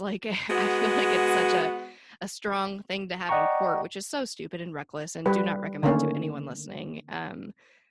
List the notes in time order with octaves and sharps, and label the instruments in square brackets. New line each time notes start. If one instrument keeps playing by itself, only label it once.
[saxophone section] G#3 B3 F#4
[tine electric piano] D5 D#5 F#5 G5 A#5 C#6
[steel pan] G3 B4
D3 D#3 A3 A#3 C#4